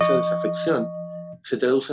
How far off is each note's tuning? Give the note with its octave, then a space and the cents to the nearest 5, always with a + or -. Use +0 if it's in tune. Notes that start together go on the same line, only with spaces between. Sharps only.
F3 -30 D#5 -20 C#6 +10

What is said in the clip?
esa desafección se traduce